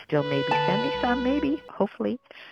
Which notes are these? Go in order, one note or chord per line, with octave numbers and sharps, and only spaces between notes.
B4
D3 A5
C2